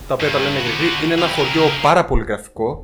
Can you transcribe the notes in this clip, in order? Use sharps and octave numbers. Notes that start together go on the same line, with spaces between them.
G2
D3 F#4
E3 C4
C#3 A#4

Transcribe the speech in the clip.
Τα οποία τα λένε γκριγκρί. Είναι ένα χωριό πάρα πολύ γραφικό.